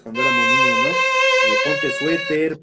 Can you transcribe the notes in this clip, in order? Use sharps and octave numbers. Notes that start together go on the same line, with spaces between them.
C5
C5
C#5